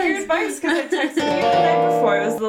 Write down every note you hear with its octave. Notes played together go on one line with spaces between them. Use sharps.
D4
F#3
A#3
E3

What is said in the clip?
your yes. advice because I texted you the night before. It was the